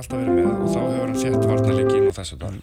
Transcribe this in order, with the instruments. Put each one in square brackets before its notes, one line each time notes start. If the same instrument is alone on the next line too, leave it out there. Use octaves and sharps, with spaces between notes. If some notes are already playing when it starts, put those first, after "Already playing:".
[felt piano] C4
F4
G3
E3
C4
C4
G4
A2
C4
G4
G4